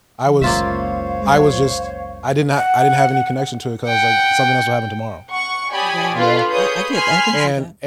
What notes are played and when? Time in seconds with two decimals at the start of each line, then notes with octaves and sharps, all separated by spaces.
0.42 F#1 C#2 A#3 F4 C5 C#5 E5 F5
2.57 F#5
3.86 F#5 G5
5.29 F#5 C#6
5.70 G4 C#5 D5 G#5 B5 D#6
6.15 D4 F4 A4 B4 F5
6.51 G#4 B4 C#5 D#6 G6
6.93 G#5 B5 C6 F6 B6 C7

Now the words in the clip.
I was, mm-hmm. I was mm-hmm. just, I did not, I didn't have any connection to it because I was like, something else will happen tomorrow. yeah. You know, I, I get that. I can and see that.